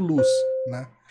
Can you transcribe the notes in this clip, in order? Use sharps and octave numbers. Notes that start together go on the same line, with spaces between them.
C5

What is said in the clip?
luz, né?